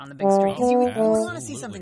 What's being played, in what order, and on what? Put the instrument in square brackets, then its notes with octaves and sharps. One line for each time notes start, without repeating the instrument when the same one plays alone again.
[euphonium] G3
B3
A3